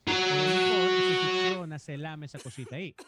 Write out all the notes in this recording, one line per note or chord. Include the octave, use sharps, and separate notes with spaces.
F#4 A#5